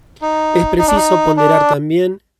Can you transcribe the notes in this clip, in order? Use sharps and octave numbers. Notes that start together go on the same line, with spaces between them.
D#4
D#4
D4
D#4
D4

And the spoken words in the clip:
Es preciso ponderar también